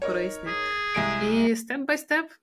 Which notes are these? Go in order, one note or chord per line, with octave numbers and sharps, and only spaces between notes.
D#4 A#4 C#5
G#4
C2 G#3 D7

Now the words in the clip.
корисні. І step-by-step,